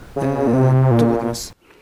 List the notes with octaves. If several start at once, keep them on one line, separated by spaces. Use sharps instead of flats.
C#3
A#2
C3
A#2